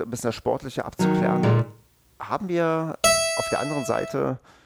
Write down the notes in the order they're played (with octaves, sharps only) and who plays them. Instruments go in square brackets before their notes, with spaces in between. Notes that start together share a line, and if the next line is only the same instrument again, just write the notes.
[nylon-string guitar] D#3 F#3
[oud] A#2 D3 G#3
[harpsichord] E5